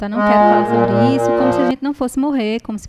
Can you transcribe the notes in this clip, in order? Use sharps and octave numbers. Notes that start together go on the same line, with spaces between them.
G#3
A#2
A#2
A#2
A#2
F3